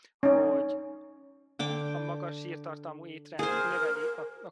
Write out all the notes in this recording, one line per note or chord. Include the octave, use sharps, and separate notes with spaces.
C#4 D#4
D3 G5 D6
G#4 A#4 C5